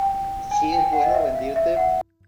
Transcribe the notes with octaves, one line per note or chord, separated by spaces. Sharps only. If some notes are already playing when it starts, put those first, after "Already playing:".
Already playing: G5
G#5
G5
F#5
D#5
E5
F5
E5
F#5